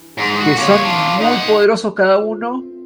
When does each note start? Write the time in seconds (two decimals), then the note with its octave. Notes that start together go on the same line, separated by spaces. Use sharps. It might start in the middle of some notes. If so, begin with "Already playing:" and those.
0.19 G#2
0.41 F#4
0.57 A#2 C#5
0.84 D4 F4
1.21 D#4 F#5